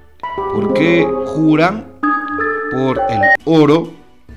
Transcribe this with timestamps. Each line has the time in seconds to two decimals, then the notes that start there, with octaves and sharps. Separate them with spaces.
0.23 B5
0.38 G4
0.56 G#3
0.69 C4
0.86 C#5
0.99 G#4
2.03 D4 D#6 G#6
2.38 A4 E6 A6
2.97 C#5 G5
3.21 D5 A#6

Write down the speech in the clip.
porque juran por el oro